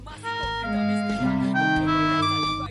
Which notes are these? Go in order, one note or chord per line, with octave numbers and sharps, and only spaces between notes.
A#4
G#3 F5
C3 G3
D#3 G5
E4
D6